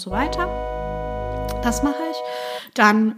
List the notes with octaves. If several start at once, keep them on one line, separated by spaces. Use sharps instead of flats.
G#1 B4 D#5 F#5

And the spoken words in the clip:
so weiter. Das mache ich. Dann